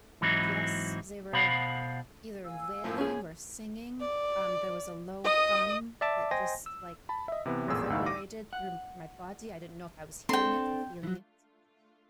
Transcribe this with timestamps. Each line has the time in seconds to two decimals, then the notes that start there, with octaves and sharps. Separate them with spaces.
0.21 G#2 E3 F#3 C4 D#4 E4
1.33 B2 C5 F5 F#5 B5
2.45 F5 G#5 E6
2.84 F#2 A2 F3
2.98 C#4 G#4
4.00 D5
5.24 D#5 D#6
6.01 D5 E5 A5 D6
6.31 C5 D#5 G5 G#5 C6 A#6
6.66 E6
7.09 A5 B5
7.28 D#5 E5
7.46 C3 E3 B3
7.68 A1 F2 A#2 B3 G#4 E6
7.90 G1 D2 A2 E3 D#4 F5
8.06 D6 A#6 D#7
8.53 F#5
10.29 C4 D4 A4 G5 C6
11.03 E3 F#3